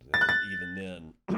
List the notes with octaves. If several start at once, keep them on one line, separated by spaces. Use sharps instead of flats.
A6
F#6
A6